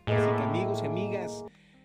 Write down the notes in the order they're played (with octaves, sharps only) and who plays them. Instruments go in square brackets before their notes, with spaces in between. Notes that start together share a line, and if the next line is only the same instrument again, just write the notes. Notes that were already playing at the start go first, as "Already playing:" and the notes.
[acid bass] A2 [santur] G#3 A#3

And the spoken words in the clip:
Así que amigos y amigas,